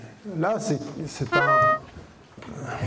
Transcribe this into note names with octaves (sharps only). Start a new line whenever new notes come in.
F4
B4
D#5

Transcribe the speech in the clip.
là, c'est un,